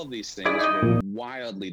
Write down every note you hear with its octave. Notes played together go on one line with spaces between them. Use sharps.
E4 G#4 D5
D#4 D#5
A#2 F3